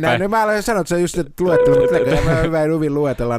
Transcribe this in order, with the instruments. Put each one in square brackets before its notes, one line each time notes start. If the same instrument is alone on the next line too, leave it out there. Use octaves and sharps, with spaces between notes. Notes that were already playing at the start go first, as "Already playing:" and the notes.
[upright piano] B4